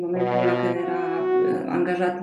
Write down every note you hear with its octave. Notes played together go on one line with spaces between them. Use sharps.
B2
F#4